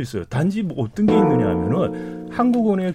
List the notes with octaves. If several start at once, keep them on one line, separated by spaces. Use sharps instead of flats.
F3 A#3 D#4 F#4 A4 B4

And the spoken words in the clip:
있어요. 단지 뭐 어떤 게 있느냐 하면은 한국은행